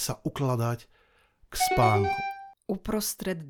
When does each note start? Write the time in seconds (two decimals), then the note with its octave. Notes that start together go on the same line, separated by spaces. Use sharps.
1.60 F#5
1.71 F#4
1.82 F#5
1.93 G4
2.04 G5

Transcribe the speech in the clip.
sa ukladať k spánku. Uprostred